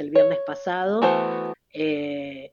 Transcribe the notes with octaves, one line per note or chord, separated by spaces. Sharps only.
C#5
E3 A3 B3 F#4 C5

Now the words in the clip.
el viernes pasado eh,